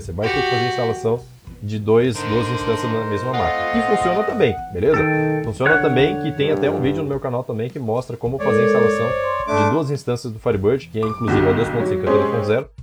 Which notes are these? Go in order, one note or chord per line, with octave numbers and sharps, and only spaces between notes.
F#4 G4
D3 D#4 A#4 C5
A3 C4 F4 D#5 F5 F#5
D#3 A4 G5
D3 C#5 F#5 F#6
G2
G#3 A4 A#4 C#5 D5
C5
C6
A3 D4 D6
D6
B1 G2 D3 F#4 G4
F#3
G#3 C4 C#4 G4 G#4